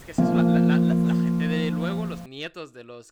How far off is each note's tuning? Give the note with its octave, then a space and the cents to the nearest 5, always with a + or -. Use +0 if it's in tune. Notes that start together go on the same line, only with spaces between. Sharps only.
F3 -15 A#3 -10